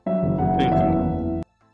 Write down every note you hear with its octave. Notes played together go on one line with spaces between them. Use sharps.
F#3 E5
F#1
F#1 F#5
E2
F#5
F#1 E5
E2
E2